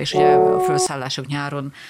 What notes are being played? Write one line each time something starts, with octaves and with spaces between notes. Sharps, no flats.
D3 F#3 A3 F#4